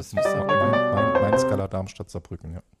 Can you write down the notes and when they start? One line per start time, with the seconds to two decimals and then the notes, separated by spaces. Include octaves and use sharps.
0.17 D#5
0.25 G3 D5
0.49 C#5
0.61 B2
0.73 D5
0.96 F2 C#5
1.15 C5
1.33 C3 C5